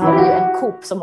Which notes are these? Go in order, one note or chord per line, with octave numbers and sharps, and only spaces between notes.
E3
E4
G4
F#4